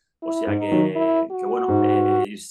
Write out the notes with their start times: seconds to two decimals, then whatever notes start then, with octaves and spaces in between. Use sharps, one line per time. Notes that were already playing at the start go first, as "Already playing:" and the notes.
0.23 E4
0.47 G#2
0.59 D#4
0.71 D#3 F#3
0.96 E4
1.32 F#4
1.69 G#2